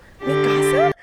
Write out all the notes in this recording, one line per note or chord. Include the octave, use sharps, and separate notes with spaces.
D3 G4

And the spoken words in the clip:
¿Mi casa?